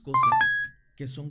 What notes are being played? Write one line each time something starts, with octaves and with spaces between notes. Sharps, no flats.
C6
D6
A5
G#6